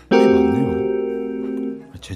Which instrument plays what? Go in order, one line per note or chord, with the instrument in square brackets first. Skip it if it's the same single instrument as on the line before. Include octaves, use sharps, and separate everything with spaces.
[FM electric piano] A3 C4 F#4 G4 A#4